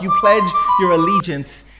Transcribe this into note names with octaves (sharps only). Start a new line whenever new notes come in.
D6
C6
C6
D6
B5
C6
D6